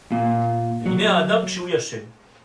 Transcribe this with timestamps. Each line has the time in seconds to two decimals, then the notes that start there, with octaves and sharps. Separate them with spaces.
0.12 A#2
0.86 F#3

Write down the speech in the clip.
והנה האדם כשהוא ישן,